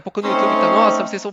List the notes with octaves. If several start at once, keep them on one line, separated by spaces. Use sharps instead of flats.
A3 C4 C#4 D#4 C5